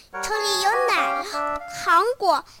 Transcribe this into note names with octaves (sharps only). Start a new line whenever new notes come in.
G3 A#4 C#5 F#5
G#4 C#5 A5
F#4 G4 D#5 G#5
C#4 G4 F5 G5
D4 E5
F5